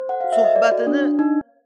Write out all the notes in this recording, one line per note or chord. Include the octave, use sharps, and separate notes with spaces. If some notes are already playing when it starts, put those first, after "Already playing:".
Already playing: C5
A4 F#5
F#4 F5
E5
A4 D#5
A4 D5
F#4
D4
D4
D#4